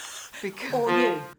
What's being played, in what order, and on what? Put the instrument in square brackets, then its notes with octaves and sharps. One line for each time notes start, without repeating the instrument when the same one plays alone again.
[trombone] F3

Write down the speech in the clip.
because, Or you.